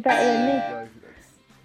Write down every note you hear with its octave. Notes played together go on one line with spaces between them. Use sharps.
D3 D4 E4 F5 G5 G#5 A#5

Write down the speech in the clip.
better than There you me. go. That's